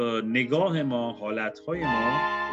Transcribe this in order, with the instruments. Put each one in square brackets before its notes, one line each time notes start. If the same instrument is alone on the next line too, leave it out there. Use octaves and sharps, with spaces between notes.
[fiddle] G#3 F4 [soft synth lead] A5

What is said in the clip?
نگاه ما حالت های ما